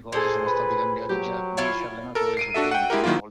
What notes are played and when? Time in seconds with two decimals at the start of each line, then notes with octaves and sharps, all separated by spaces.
0.12 A#2 G#4 A4 C5
0.46 B4
1.09 F#3 G4
1.57 E4 F4 C#5
2.15 A4 A#4
2.37 C7 D7 D#7
2.54 D4 F#4 A4 E5
2.71 F#5 G5
2.90 G#3 E4 G4 A#4
3.04 D#3 F#3 A#3 E4 F4